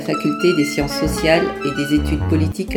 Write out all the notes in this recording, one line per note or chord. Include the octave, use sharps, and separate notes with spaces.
E6
F6
C7
C#4
B1
G#4
G4
E6
F#6
D2
F#2